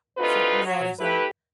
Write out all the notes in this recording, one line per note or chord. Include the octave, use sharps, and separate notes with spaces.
D2 C3 D#4 F4 B4
F#3
A3 E4 G4 B4